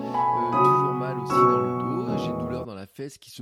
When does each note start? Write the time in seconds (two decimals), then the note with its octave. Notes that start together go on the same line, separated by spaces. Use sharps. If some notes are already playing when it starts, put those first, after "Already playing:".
Already playing: B2 A3 C#4
0.14 G#5 B5
0.52 C#3 F#3 C#4 B5 D#6
1.30 B2 F#3 C#4 C#6 E6
2.07 E2 D#3 G#3 C#4